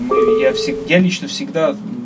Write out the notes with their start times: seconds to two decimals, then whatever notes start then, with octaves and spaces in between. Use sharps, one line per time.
0.11 G#4
0.17 A4
0.22 G#4
0.28 A4